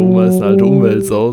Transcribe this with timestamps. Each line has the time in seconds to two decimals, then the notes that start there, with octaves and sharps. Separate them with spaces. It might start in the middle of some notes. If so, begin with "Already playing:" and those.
Already playing: F#3
0.44 G3